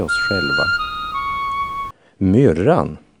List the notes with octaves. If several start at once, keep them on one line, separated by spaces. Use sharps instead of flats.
F6
D#6
C#6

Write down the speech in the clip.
oss själva. Myrran